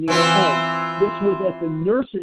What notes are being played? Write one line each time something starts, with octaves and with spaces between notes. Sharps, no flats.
E3 C4 F4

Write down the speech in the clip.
near home. This was at the nurse's